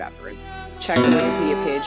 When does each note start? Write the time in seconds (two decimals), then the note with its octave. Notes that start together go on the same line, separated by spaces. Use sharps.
0.96 B2
1.04 D3
1.11 E3
1.19 G3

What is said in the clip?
afterwards. Check the Wikipedia page.